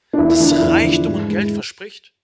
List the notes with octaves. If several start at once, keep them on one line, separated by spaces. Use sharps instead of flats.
D4
E2 E4
E4
D3 F3 D4
E4
E2 E4
D3 F3
G#2
G#3